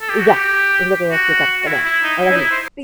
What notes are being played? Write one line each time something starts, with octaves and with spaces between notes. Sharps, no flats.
A4
G4
F#4
G4
F#4
F#4
E4
E4
D#4
E4
D#4
E4
C5